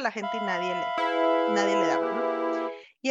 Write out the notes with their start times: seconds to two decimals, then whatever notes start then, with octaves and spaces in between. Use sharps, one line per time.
0.23 E5 F5 B5
0.98 E4 G#4 B4
2.02 A#3 G4